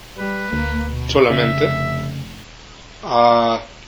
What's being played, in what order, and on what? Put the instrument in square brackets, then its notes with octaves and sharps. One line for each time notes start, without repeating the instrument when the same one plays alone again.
[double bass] G3 [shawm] B4
[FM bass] D2 [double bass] A#3
[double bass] B2
[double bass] F1 [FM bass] C#3 [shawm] E5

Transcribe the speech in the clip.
solamente,